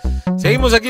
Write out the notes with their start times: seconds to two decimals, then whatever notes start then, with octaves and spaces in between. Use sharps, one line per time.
0.05 C2
0.27 F#3
0.45 D3
0.59 B1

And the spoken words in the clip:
Seguimos aquí